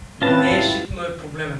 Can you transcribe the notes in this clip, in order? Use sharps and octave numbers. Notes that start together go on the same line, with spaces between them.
A2 C4 C#4 F4 B4 A5 A6